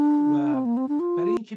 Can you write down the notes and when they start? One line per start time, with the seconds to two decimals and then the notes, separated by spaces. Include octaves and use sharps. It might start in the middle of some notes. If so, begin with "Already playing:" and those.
Already playing: D4
0.54 C4
0.65 A#3
0.77 C4
0.88 D4
1.00 F4